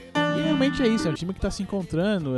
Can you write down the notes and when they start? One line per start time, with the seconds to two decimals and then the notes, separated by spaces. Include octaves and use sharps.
0.15 E3 D4
0.43 G3 C4
0.70 C4
0.99 D#4 G4